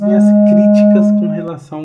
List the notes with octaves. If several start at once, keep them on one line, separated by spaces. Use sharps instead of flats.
G#3